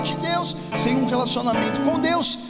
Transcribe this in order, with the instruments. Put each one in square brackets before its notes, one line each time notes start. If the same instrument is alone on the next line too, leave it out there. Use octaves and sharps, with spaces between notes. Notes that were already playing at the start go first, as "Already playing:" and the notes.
Already playing: [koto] D3 F3 A3 [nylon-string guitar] D#4
[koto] D3 F3 A3
[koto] B2 F#3 B3 E4 A4 [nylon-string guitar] D4
[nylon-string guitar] C#4
C4